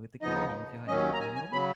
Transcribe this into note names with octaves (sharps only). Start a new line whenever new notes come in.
D#2 C#3 F3 B3 D#4 D#5
D#2 D#3 F#3 C#4 D#5
A#5
G#5
G#5
C#3 F#3 B5